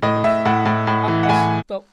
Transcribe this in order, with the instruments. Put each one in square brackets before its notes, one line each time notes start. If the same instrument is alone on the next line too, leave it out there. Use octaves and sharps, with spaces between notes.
[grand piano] A2 D#5
A2 E5
A2 F#5
A2
A2
E3
F#5
A2 G#5